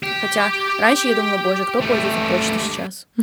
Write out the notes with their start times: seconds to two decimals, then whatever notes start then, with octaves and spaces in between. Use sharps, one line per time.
0.03 G4
1.81 A3 G4